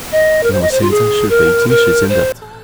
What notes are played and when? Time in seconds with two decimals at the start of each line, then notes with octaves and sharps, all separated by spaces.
0.11 D#5
0.43 A#4
0.52 C5
0.61 D#5
0.71 C5
0.81 F4
0.90 G#4
1.29 A#4
1.69 A#4
2.08 C5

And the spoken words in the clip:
那么现在是北京时间的